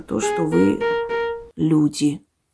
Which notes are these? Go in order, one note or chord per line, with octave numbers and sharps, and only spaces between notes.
G#4
A#4
A#4
A#4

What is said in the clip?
то, что вы люди.